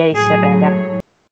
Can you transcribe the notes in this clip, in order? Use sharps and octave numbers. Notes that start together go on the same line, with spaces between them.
A2 F#3 G#4
C#5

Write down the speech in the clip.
Eris e Rhaegar.